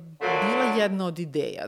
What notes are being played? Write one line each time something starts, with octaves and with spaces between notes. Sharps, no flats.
A#2 D3 F#3 A3 A#3